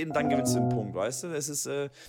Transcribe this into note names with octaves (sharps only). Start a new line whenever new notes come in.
F5
B3
F5
D#5
B2
F5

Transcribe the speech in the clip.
In, dann gewinnst du den Punkt, weißt du? Das ist äh,